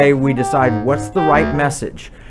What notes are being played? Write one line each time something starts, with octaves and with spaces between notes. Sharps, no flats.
A#3
G4
G#2
G#2
G4
D2
D#3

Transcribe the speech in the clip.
day we decide what's the right message,